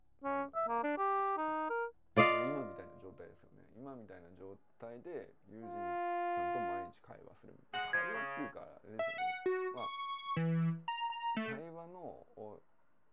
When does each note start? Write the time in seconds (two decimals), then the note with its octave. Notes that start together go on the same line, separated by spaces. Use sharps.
0.24 C#4
0.55 E5
0.68 A#3
0.84 D4
0.98 G4
1.38 D#4
1.70 A#4
2.16 F4 D5 D#5 F5
5.64 F4
7.73 G#3 G#4 F#5
7.93 F3 G#6
8.14 C#3
8.99 E5
9.18 F#5
9.46 F#4
9.77 C#6
10.36 E3
10.88 A#5
11.10 A#5
11.37 A3